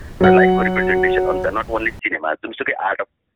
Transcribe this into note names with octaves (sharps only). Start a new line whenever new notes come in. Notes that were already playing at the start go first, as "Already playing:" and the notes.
F#3 F#5